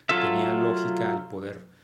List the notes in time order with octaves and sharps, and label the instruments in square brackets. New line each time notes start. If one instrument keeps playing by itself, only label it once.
[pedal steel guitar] F#3 F4 A4 E5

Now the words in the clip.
tenía lógica el poder